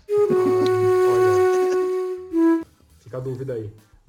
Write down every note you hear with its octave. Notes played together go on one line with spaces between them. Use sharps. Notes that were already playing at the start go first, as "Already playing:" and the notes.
G#4
F#4
E4